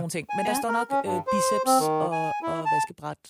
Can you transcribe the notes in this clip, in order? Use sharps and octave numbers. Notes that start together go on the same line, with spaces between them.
G#5
A#4
C#4
G2
C5
C4
D#3
G#5
E4
A5